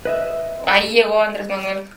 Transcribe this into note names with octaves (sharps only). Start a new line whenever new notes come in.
B4 D#5 E5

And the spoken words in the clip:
pues, ahí llegó Andrés Manuel.